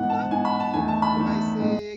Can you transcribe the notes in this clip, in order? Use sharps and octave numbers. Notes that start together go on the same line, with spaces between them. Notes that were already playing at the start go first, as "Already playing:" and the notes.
Already playing: G#2 E3 B3 F#5
A5
G#2 E3 B3 G#5
B5
A5
E2 D#3 A3 G#5
A5
B5
E2 D#3 A3
A2 G#3 B3